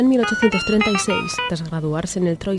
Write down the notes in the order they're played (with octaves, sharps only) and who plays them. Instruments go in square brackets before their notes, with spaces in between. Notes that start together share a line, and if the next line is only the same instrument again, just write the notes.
[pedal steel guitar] G#4 [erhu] F#6
[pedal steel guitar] A#4
[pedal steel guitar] A4 [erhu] F6
[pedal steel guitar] G#4 [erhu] E6
[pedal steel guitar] G4
[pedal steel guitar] A#4 [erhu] D#6
[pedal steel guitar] B4